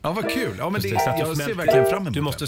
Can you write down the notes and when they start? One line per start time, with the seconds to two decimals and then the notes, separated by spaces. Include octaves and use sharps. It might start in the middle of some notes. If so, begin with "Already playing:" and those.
0.23 E4 A#4 D5
0.96 A#4 E5 G5 A#5
1.68 G4 A#4 E5